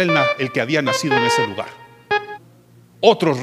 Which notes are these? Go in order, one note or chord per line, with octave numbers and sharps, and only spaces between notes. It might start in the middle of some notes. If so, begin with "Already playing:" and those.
D5
C5
G#4
A#4
G#4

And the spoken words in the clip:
el, el que había nacido en ese lugar otros